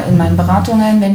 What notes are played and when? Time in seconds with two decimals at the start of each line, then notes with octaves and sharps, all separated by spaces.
0.10 C3
0.14 E3
0.18 F3
0.22 F#2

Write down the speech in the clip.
in meinen Beratungen, wenn